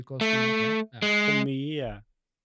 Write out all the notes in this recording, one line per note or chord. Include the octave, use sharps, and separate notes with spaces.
A3
G#3